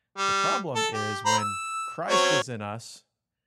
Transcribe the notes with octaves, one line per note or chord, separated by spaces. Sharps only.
G3
A4
G4
C5 A#5 B5
E6
F#3 C4 C#4